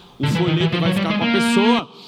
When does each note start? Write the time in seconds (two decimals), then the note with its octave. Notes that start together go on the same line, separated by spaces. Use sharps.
0.23 D3
0.35 E3
0.47 D#3
0.60 E3
0.73 F3
0.85 F#3
0.97 G3
1.10 G#3
1.22 A#3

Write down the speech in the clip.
O folheto vai ficar com a pessoa.